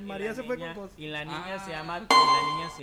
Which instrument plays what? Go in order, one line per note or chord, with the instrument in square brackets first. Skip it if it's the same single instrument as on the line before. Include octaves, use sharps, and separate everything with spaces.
[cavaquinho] C6